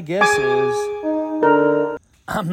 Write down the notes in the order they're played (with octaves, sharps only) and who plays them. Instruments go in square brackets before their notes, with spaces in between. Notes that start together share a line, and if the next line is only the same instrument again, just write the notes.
[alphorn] G#4 [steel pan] G#5 D6
[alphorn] D#4
[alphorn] D3 [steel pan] A#4